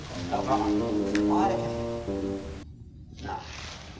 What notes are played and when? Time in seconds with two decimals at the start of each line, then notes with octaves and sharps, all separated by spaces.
0.16 F2
0.31 G2
0.47 G#2
0.63 G#2
0.79 A#2
0.90 G#2
1.00 G2
1.11 G#2
1.42 A#2
2.07 G2
2.22 G2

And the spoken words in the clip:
القمر. وهذا كثير. نعم.